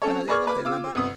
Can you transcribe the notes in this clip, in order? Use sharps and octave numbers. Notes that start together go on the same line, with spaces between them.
C4 C#4 A4 C#5
G#4 B4 D5 C#6 F6 G#6
B4 D6
F4 D6 E6
G1 C3 B3 D#6